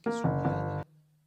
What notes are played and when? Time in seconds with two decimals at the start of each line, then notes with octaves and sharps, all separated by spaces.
0.06 A#3
0.24 F#1
0.45 G1